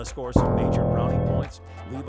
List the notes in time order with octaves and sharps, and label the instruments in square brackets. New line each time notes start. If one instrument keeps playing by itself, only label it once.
[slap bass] E1 G2 A#2